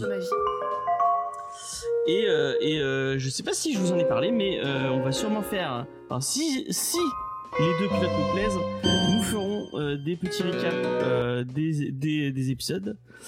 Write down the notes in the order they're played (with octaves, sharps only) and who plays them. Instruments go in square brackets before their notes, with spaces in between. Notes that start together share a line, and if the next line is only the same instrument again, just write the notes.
[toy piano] B4
G#4
C6
D5
F5
C#6
[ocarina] A#4
[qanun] E3 G3 C4
C3 C#4 A#4
C#4 D#4 F4 G#4
[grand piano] C6 D#6
[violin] B4 [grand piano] C#6 C7
[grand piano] G2 E5 [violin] C5
[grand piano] A#1 F3 F#3 [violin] G6
[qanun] G#4
F#3
B2
D4
D#4
A4